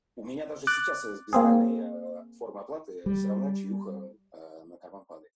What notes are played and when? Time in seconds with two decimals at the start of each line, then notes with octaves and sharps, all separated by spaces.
0.67 D6 F#6 A6
1.33 A#3 C4 G#4
3.06 G3